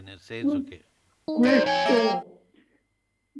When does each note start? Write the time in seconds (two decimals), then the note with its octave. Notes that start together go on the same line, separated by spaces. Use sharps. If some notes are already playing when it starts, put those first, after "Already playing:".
1.28 D#4
1.45 F#2 C5 D5
1.66 F3 C#5 G5 G#5
1.86 A#3 E5
2.05 G5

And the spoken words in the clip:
nel senso che... Questo